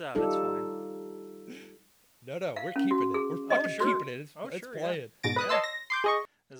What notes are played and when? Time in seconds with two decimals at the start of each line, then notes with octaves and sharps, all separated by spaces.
0.15 G3 D#4 F4 A4 D5
2.56 F5
2.76 C#4
2.91 F#4
3.14 G#4
3.50 D#5
3.80 F#4
5.23 G#2 B2 A6 A#6 D7
5.36 B4 D#6 F#6
5.49 C#5 D#5 A5 C6 E6
5.64 A#6
5.90 C6 D6 G6
6.04 G#4 D#5 C#6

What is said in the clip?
out. It's fine. No, no, we're keeping it. We're Oh, fucking sure. keeping it. It's, Oh, it's sure, yeah. playing. Yeah, this